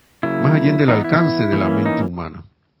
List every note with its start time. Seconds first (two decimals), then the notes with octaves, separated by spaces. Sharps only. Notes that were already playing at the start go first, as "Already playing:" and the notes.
0.23 C#3 F#3 A#3 E4
0.88 E3 B3 D#4
1.04 E4
1.53 E3 A#3 C#4
1.86 D#4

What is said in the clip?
más allende del alcance de la mente humana.